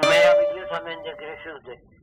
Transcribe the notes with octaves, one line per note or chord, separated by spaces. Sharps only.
D5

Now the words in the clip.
meravigliosamente cresciute.